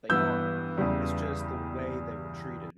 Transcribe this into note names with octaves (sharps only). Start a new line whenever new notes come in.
G2 E3 B3 E6 G6
E2 C#3 G3